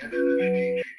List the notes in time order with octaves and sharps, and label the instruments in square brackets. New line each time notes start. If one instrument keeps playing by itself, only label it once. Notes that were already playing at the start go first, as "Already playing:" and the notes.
[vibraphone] C#4 F4 B4
F#3